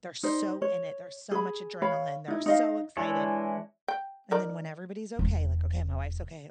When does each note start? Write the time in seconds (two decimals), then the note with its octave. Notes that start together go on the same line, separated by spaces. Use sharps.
0.23 D#4 C5 D5
0.62 C#5
1.31 G#4 B5
1.82 C#5 F5 B5
2.28 D#4 E4
2.46 D#4 D#5 F5
2.97 E3 G#3 D4 E4 C#5
3.88 G5
4.31 D#3 A#4 D5
5.19 E1 E2